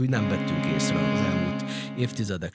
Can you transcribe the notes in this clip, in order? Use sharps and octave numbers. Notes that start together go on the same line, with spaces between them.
C#3 G#3 C4